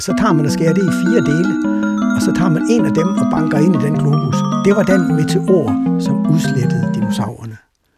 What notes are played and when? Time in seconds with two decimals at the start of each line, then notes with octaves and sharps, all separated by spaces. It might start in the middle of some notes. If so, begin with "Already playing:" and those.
Already playing: F6
0.10 B3
0.30 E4
0.49 F#3
0.67 F#3 F6
0.81 F#6
0.88 B3 F6
1.06 E4 F#6
1.19 F6
1.25 B3
1.31 F#6
1.44 D#4 F6
1.64 G#3
1.83 G#3 F6
1.98 B3 E6
2.10 F6
2.22 D#4
2.41 B3
2.61 D#4
2.79 G#3
2.98 G#3 D#6
3.17 B3
3.37 D#4
3.56 G3
3.75 A#3
3.94 D3
4.13 D3 D6
4.33 G3 D#6
4.44 D6
4.52 A#3 D#6
4.71 A3 F6
4.91 C4 F#6
5.10 E3
5.29 E3
5.48 A3
5.68 C4
5.86 F3
6.06 G#3
6.25 B3
6.44 D3 G6
6.63 F3
6.83 G#3
7.02 G3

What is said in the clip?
Så tager man og skærer det i fire dele, og så tager man en af dem og banker ind i den globus. Det var den meteor, som udslettede dinosaurerne.